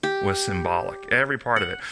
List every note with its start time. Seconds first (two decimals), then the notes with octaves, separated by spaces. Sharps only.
0.03 G4
1.56 F#5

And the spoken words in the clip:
was symbolic. Every part of it.